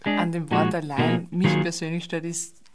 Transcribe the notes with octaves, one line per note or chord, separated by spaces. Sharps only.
G#3 D4 G#4
A#2 F3 G#3 D#4 F#4
B2 A#3 D#4 G#4
D#3 F#3 A#3 F4 G#4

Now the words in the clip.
an dem Wort allein mich persönlich stört, ist